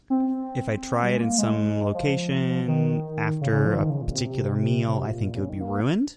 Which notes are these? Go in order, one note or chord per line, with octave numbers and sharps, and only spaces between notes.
C4
G3
G#3
A#3
G#3
F3
D#3
C#3
C#3
F3
D#3
C#3
A#2
C3
C3
A#2
A#2
C#3
D#3
A#3